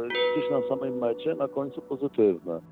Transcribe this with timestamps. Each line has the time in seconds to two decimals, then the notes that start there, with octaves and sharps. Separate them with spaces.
0.10 F#4 B4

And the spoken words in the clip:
gdzieś na samej mecie, na końcu pozytywne.